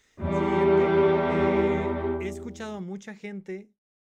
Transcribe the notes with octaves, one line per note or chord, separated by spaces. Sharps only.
E2 G3